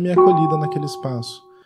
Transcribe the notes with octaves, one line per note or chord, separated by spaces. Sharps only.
F#4 G5 C#6